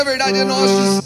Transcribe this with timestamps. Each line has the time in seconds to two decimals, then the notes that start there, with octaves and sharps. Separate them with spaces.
0.24 G3
0.55 G3